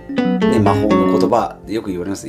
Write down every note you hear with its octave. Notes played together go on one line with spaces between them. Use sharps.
C#4
B3
F#3
A3 G#4
G#2
G#3
C#4
F#3 C#4
C#4